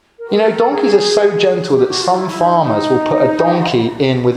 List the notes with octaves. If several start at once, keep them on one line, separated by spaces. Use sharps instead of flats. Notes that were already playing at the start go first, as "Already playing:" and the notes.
A#4
A4
A#4
A4
G#4
G4
F#4
F4
E4
E4
D#4
D#4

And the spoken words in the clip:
You know, donkeys are so gentle that some farmers will put a donkey in with